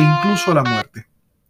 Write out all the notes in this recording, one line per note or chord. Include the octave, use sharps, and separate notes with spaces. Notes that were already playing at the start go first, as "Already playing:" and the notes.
Already playing: F4
F#4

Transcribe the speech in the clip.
incluso la muerte.